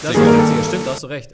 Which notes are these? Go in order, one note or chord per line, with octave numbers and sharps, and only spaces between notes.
G2 D#3 G3 A#3 G#4
A#4
A4